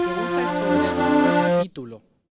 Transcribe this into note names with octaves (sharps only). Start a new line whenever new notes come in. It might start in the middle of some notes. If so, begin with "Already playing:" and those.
Already playing: F4
F3
D4
F2
D4
F3